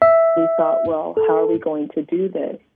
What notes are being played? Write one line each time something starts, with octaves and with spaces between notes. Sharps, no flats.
E5
A4